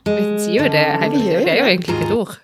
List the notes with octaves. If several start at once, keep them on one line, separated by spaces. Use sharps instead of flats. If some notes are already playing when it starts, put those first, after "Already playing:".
G#3
D3 C#4
C4
D#2 G#2 F#3 F4 G#4 A#5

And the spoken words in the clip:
Vi sier jo det hele tiden. Ja, Det er jo egentlig ikke et ord.